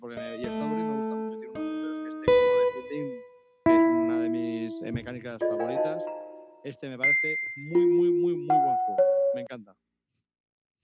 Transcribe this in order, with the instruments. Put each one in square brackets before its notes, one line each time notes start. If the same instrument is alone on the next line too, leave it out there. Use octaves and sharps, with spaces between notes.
[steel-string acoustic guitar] D#5
A3
D#4
B4
[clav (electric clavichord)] E4
[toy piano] F4 G#4 A4 C5 D5 D#5
A#4 C5 D5 F5 G5 G#5
D#4 F#4 C5 D#5 F5 A5
A#5
[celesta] C7
F4
F#5
C#5